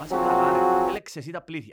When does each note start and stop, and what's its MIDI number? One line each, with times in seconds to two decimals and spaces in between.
0.12 0.92 53
0.12 0.92 54
0.12 0.92 60
0.12 0.92 66
0.12 0.92 68